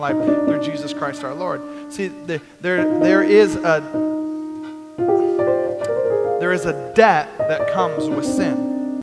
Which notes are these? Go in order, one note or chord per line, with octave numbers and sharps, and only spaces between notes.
D#4
D#4
D4
D4
D#4
F4
D#4
D#4
F4
G4
D5
C5
D5
D5
A#4
C5
A#4
G#4
F5
D#5
D5
A#4
D#4
D4
C4
D4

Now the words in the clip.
life through Jesus Christ our Lord. See, the, there, there, is a, there is a debt that comes with sin.